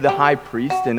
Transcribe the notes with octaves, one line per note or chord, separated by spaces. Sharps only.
G4
F#4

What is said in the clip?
the high priest, and